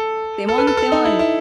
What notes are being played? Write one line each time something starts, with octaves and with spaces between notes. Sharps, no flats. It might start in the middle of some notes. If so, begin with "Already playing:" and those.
Already playing: A4
A4
B4
A4
A4
D#4
E4
E4